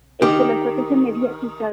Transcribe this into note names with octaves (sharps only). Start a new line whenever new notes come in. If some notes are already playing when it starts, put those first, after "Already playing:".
D#3 G4